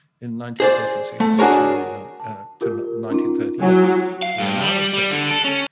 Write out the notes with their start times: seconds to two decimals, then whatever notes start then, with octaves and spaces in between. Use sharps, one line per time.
0.60 G#4 C5 D5
1.20 A3
1.39 D4 F#4 G#4 A#4 C#5
2.20 A5
2.61 F4 G4 A#4
3.10 C#4 D#4 F4
3.61 F#3 E4 G#5
4.22 F5
4.40 G2
4.61 G3
4.93 G3
5.11 D3
5.31 A4
5.44 C#4